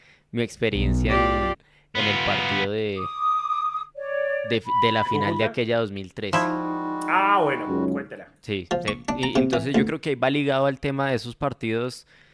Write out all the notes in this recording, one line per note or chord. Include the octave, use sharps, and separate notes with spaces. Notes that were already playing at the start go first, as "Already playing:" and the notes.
B1
F4 G4 D5
B3 F4
D6 D#6
C#5 D5
B5
F3 G3 G#3 D#4 E4 F#4
C#2 F#2
F3
C#6
D4
A#5
C3
E3
D2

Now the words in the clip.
mi experiencia en, en el partido de, de, de la final de aquella 2013. Ah, bueno, cuéntela. Sí, y entonces yo creo que va ligado al tema de esos partidos